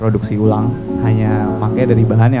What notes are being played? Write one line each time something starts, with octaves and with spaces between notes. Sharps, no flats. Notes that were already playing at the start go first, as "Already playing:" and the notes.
A2
F#3 C#4
A2
F#3 C#4
A2
F#3 C#4
A2
F#3 C#4
G#2